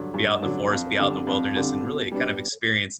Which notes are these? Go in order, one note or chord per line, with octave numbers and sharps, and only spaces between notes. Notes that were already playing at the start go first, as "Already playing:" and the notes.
Already playing: G2 D3 F#3
G2
D3 F#3
F2
D3 G3
F2
D3 G3
B2
G3 B3 D4